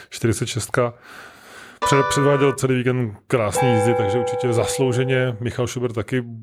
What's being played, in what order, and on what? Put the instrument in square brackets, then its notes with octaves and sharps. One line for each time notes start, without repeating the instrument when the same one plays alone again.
[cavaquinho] B4 D5
[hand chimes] B4 G5 G#5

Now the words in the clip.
46 před, předváděl celý víkend krásný jízdy, takže určitě zaslouženě. Michal Schubert taky